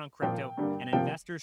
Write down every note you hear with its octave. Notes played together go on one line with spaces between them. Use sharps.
A#2 F3 A#3 G5
G2 D3 G3 A#3
C3 F3 A#3 G5